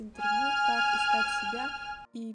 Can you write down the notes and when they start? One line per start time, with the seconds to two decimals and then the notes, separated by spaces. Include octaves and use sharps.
0.19 G#5 F6